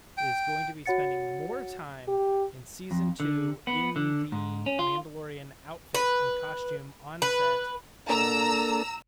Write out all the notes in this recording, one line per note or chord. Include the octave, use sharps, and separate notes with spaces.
G5
F#4 C#5 F#5 A6 C#7
G4
F2
D3
B3
D3
G#2
C#4
F4
B4
B4
A#3 D4 A4 A#5 E6